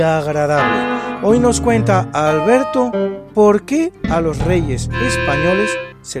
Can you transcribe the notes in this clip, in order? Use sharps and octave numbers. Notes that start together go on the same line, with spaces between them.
D3 G#3 B3 D4 F4
D#2 C#3
A#2
D#5 A5
G3
B1 A3
D#1 C#3
E4 F4 C5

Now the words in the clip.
agradable. Hoy nos cuenta Alberto por qué a los reyes españoles se